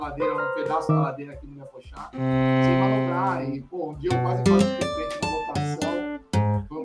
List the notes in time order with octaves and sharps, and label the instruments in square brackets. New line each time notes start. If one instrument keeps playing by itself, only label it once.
[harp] B4 C5 D#6
A#5 F6
A#4
[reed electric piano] D#3 [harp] E5 D6
[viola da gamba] C3
[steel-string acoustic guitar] B2
G3
C4
D5
A5
D3
D4
G#2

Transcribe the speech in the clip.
ladeira, um pedaço da ladeira aqui no Iapochá, sem manobrar. E, pô, um dia eu quase bati de frente na lotação, Foi